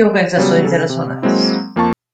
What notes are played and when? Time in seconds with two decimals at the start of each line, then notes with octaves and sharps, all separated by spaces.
0.37 C#3 F#3 G3 B3
0.64 C#3 A4
0.90 C3
1.22 F#3 G#3 A#3 C4 E4
1.76 F2 A#3 F4 A5 C#6